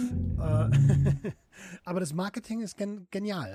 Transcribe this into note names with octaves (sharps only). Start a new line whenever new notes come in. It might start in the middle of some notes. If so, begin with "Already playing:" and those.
Already playing: B3
F1
B1
A2
C#3
F1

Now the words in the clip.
Äh, aber das Marketing ist gen genial.